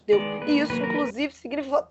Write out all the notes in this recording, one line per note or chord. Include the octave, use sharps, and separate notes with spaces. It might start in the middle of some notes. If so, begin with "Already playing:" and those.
D#3 G#3 B3 D5
D#3 A#3 B4
D#3 F#3 A#3 B4
A#4
B4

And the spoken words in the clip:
deu. E isso, inclusive, significa.